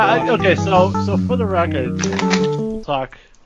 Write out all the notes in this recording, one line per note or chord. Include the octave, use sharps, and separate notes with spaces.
E3 G4
E3 A4
G2 G4
E3 G#4
G2 A4
G2 A4
F#2
F#2
F#2
D#3
F#2
G3
F#2 A4
D3
A3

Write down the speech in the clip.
I, okay. So so for the record, we'll talk